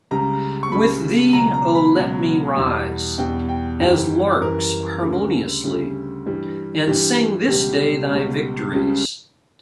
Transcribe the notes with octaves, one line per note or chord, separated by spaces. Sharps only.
C#2 C#3 G3 A#5
C#6
C#2 C#3 G3 B5
C#2 B2 F#3 A#5
A#5
B5
C#2 B2 F#3
E2 B2 G3
E2 B2 G3 G5
G5
F#2 E3 G3 G5
F#2 E3 G3 A#4
D2 C#3 G3
D2 C#3 G3
G2 E3 G3
G2 E3 G3 G4
C#2 B2 G3 G4
C#2 B2 G3
C#2 C#3 G3